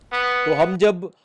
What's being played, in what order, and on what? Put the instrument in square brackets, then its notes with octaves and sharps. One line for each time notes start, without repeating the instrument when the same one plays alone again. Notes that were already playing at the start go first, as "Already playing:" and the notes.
[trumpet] B3